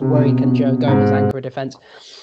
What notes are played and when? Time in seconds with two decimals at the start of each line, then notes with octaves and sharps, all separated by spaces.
0.02 C3
0.15 B2
0.29 C3
0.44 B2
0.88 G#2